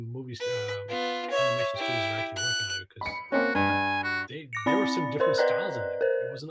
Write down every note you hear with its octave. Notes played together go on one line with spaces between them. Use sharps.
B4
B3 F4
C#5 E5
E4 G4
F#6
B5 C#7
A#3 C4 C#4 F#4
G2 G#5
G2
F#4
D6 A#6 C#7
C4 D5 B5 A6 C#7
A#4 C5 C6
B4 D5 D#5 A#5 F#6
A#4 C5